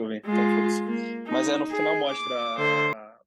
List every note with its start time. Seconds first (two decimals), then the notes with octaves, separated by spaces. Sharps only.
0.26 G#3 F4
0.87 A#3
1.27 D#4
1.71 G#4
2.10 D6
2.59 D3 C5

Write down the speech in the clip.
ouvir, então foda-se. Mas é, no final mostra... a-